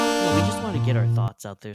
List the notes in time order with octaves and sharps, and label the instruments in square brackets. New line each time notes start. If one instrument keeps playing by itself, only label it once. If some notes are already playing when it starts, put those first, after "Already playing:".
Already playing: [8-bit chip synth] A#3 D4
[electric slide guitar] G2
A#2